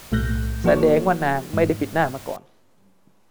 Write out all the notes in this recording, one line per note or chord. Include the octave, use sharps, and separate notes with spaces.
B1 A2 A3 F#6 G6 A#6
F3 A#3 F#4 A4 C#5 D5
G#2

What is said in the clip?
แสดงว่านางไม่ได้ปิดหน้ามาก่อน